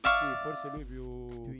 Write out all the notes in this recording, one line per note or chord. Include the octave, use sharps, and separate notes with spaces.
D5 E5 F5 C#6